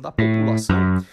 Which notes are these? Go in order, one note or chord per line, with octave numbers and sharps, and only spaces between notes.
A2
F#2